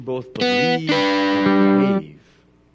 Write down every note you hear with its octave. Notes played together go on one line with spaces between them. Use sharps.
B3
D4 B4
G3